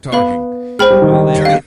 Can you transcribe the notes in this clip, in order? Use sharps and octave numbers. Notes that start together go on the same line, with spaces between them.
B3 B4 F5 B5
G#3 C5 G5 B5 F6
G3
D#3
D#3
F5